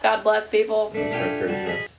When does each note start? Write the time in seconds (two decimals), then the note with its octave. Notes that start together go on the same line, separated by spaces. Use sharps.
0.95 A3 D4
1.11 A3 D4 F4 G4 G5 G#5
1.47 G3 F#4 A5
1.66 G#4 D#5 B5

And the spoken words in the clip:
God bless people. Thanks for encouraging us.